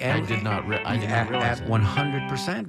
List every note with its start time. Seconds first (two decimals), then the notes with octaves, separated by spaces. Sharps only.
0.10 D3 F#3 D4
0.30 A2 F#3 F#4
0.51 F#3 G3 G4
0.72 A2 A3 A4
0.92 F#3
1.13 A2
1.34 G3 F#4 F#5
1.55 C3
1.76 G3
1.97 C3 G4 G5
2.17 G3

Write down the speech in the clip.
And I did not re- I did not at- realize at one hundred percent.